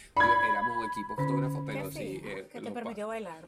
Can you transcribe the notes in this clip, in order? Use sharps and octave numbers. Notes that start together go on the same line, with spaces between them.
D5 B5 G#6
D3 C#4